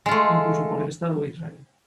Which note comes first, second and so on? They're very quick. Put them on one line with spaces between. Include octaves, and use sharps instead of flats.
G#3 F4 A3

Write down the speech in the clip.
incluso por el Estado de Israel.